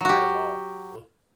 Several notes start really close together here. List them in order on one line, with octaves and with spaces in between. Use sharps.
F#3 F#4 G4